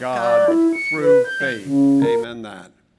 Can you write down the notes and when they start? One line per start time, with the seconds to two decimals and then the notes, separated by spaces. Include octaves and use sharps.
0.19 D5
0.48 E4
0.73 C#7
1.01 B4
1.25 G6
1.65 C#3
2.02 A#4